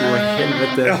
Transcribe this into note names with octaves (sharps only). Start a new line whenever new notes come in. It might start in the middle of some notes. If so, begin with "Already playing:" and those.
Already playing: G#3
C4
D4
C4